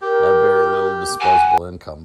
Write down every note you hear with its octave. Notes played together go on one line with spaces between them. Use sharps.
G4 A#4
F#5 G#5